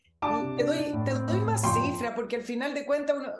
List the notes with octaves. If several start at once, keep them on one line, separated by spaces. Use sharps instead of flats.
D4 A5 D6
C3
D4
D4
A2
C4
A2
A2
F2 G5 C6
F2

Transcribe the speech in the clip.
te, doy, te doy más cifras, porque al final de cuentas